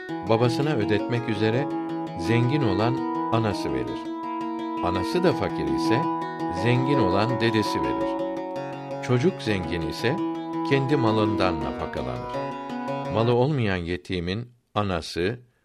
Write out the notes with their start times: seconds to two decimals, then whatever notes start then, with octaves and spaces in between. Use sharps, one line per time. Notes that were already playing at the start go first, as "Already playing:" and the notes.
Already playing: F#4
0.09 E3
0.27 E3
0.44 E3
0.62 E3
0.81 A#3
0.99 C#4
1.17 G#4
1.35 E3
1.53 C#4
1.70 E3
1.89 E3
2.07 E3
2.25 B3
2.43 E3
2.61 A#4
2.79 A#4
2.97 B3
3.15 E3
3.33 E3
3.51 D#4
3.69 A#3
3.87 E4
4.05 E4
4.23 A#3
4.41 A#3
4.59 E4
4.77 A#3
4.95 A#4
5.12 B3
5.31 E3
5.49 E3
5.67 B3
5.85 E3
6.03 E3
6.21 F#4
6.40 E3
6.57 F#3
6.75 E4
6.93 F#3
7.11 C#4
7.29 F#3
7.48 E4
7.65 F#3
7.84 C#4
8.01 F#3
8.19 F#3
8.37 F#3
8.56 C#3
8.73 C#3
8.91 C#3
9.09 C#4
9.28 C#3
9.45 E3
9.63 B3
9.81 E3
9.99 E3
10.18 E3
10.35 E4
10.53 E3
10.71 E3
10.89 B4
11.07 B2
11.25 B2
11.43 A#3
11.61 B2
11.79 A#3
11.97 B2
12.16 B4
12.34 C#3
12.51 C#3
12.70 B3
12.88 C#3
13.05 C#3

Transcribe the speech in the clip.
babasına ödetmek üzere zengin olan anası verir. Anası da fakir ise zengin olan dedesi verir. Çocuk zengin ise kendi malından nafakalanır. Malı olmayan yetimin anası,